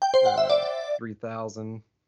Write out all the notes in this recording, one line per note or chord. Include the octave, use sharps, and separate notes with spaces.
G5
C5
F#5
E5
D5